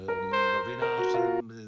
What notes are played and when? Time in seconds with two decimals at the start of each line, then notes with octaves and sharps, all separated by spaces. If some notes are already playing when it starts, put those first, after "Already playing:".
0.08 A#4
0.32 C5
0.82 A#4
0.98 F#4
1.14 F4